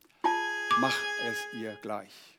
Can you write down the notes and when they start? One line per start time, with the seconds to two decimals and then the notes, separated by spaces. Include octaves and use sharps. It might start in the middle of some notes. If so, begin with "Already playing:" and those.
0.24 F4 G#4 G#5 A5
0.71 D6